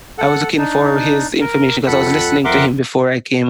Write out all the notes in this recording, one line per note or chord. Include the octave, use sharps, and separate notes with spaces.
A4 F#5
D4 D#4
A#4
F2 A4 F#5 B5 F#6
F2 A#4 E5 F#5 C6 D6